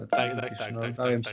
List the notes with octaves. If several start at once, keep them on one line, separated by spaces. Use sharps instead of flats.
F5